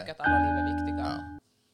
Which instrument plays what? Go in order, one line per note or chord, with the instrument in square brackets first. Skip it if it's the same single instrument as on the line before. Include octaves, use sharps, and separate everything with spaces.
[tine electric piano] E2 D4 G#5 F#6 G6